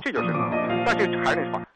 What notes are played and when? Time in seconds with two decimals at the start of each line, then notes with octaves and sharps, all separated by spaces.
0.17 A#2 D#6
0.34 F3 D6
0.51 A#2 D#5
0.69 F3 F5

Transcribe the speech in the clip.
这就是很好，但是还是那句话，